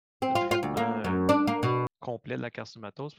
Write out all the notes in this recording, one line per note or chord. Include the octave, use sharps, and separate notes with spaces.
C4
F4
F4
D2
A#3
F#2
D4
A#3
B2